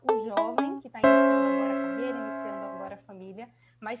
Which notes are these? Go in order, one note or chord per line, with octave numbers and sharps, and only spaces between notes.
A4
E4
C#4
C#4 C5 E5